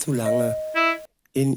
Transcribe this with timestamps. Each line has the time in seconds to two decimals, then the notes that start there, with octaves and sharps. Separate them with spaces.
0.26 D#5
0.76 E4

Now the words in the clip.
zu lange in